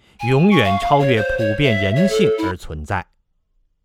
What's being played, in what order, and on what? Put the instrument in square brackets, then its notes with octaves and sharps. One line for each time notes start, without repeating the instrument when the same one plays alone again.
[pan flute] G#5
C#6
F5
F5
C#5
C5
C#5
E5
C#5
A4
E4